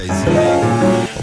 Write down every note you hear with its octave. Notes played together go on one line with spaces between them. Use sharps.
F#2
F3
D#5
C#4 F5
A#2
F#3 C#5